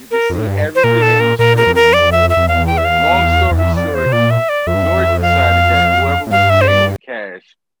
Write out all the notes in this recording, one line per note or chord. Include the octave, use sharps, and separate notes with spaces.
A#4
F2
A2
G2
C5
A#2 A#4
A4
A#4
A#2 A#4
A#4
F2
E2 A#4
F2 D5
E5
E5
F2
E2 F5
G5
E5
F5
E2
F2 E5
E2
F2 D5
E2 C5
C3
A#2 D5
E5
D5
F2 E5
G2
F2
F5
A2
G2 F5
E5
C5
D5